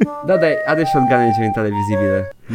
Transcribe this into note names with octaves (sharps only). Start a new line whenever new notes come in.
D4
D#5
G5
A#5
C#5